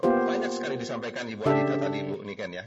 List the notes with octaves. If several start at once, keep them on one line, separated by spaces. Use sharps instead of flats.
A#3 B3 F4 G4 C5
C#3 D4 G4 A4 E5